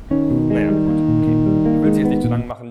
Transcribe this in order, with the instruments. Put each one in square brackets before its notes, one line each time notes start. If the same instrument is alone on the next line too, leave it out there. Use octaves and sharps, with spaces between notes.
[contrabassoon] D#3 [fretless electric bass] C#4
[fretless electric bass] B2
G#3
G3
A#3
A#2
A#2
G3
A#3
G#3
B3
A#2